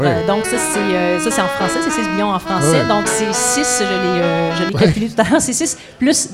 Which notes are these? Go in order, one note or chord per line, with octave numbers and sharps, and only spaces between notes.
A3
A3
F#4
E4
D#4
F#3 B3 D#4
C#4
A3 C#4 E4
D#4
E4
C#3 F#3 A3
B3
C#4
E4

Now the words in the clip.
Euh, donc, ça, c'est euh, ça, c'est en français. C'est 6 billions en français. Donc, c'est 6, je l'ai euh, je l'ai calculé tout à l'heure, c'est 6 plus